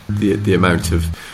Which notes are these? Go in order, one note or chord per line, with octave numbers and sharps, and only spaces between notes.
G#2
G#2
G#2
E2